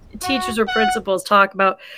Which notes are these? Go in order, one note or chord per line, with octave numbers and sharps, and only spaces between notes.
F#4
F#5